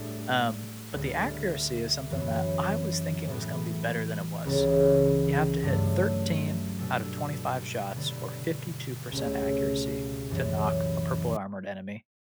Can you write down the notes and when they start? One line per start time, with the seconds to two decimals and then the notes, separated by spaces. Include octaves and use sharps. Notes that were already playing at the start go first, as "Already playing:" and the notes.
Already playing: A2 G3 D4 A4
0.94 D2 D3 G3 B3
2.09 F#2 E3 B3 F#4
3.28 A2 E3 B3 F#4
4.45 C#2 C#3 E3 G3 C#4
5.62 G2 F#3 A3 E4
6.79 B2 G3 D4 A4
7.96 D3 G3 B3
9.11 C#2 B2 A3 C#4 G4
10.30 F#2 E3 G3